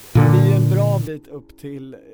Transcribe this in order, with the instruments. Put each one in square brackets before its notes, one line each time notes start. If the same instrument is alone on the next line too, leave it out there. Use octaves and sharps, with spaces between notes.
[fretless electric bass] A#2 D3